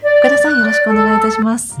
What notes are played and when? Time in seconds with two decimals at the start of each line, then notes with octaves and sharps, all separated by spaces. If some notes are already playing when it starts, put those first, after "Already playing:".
0.04 D5
0.47 F#6
0.64 D5
0.88 A4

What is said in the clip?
岡田さんよろしくお願いいたします。